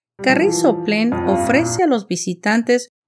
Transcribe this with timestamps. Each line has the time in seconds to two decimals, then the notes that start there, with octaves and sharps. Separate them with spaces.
0.19 G3
0.29 F3
0.40 E3
1.12 F2
1.26 G2
1.42 A#2
1.52 A#2
1.62 A#2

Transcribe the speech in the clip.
Carrizo Plain ofrece a los visitantes